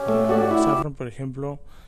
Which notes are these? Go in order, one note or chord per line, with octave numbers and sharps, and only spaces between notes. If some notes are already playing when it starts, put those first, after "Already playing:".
Already playing: C#4 G4
A3
F#4 G4 D5
F#4
E4